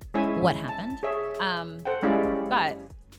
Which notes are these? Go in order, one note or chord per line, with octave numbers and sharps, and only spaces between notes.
G#3 C#4 E4 C#5 E5 G#5
A5
G#4 C#5 E5
A4 C5 F#5 G5
G3 G#3 C#4 E4 D5 F5